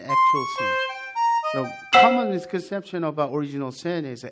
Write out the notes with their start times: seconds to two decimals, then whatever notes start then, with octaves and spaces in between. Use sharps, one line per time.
0.08 C6
0.34 C#6
0.57 C5
0.88 G5
1.15 A#5
1.42 D#5
1.63 G5
1.93 C5 F#5 E6 C7 E7 F#7